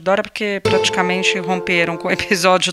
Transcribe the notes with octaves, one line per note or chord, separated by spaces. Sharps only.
F3 A4